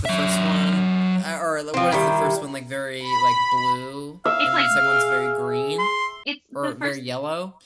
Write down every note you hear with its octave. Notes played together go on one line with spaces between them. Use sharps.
F#3 E5
F3 C4
D#3 G3 E4
B5
E5 F5
G#4
C6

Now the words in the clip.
the first one, uh, or what is the first one like? Very like blue, It's and like- the second one's very green It's or the very yellow.